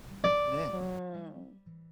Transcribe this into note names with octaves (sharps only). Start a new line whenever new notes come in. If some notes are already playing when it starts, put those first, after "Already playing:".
D5